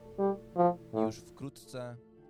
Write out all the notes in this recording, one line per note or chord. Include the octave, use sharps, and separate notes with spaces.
G3
F3
A2